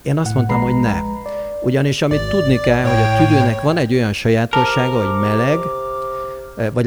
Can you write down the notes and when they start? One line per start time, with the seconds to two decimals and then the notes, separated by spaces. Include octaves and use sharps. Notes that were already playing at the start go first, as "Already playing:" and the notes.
0.25 A2 F#5
0.49 A#1 G#3 B4 A#5 B5 C7
1.26 D5
2.11 G#1 D5
2.83 A2 C#5 G5
4.53 C3 A#4 A5 D6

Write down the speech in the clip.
én azt mondtam, hogy ne. Ugyanis amit tudni kell, hogy a tüdőnek van egy olyan sajátossága, hogy meleg, eh, vagy